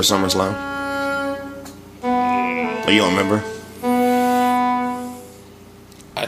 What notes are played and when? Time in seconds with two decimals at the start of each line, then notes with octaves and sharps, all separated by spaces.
0.08 C#4
0.23 C#4
2.03 B3
2.57 B3
2.63 A3
3.83 B3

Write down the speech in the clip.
SummerSlam? Oh, you don't remember? I